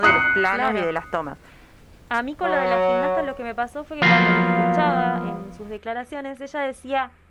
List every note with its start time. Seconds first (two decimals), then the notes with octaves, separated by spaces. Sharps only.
0.03 D#6 F#6 C7 C#7
2.43 F#3
4.02 F3 F#3 A#3 B3 F4 F#4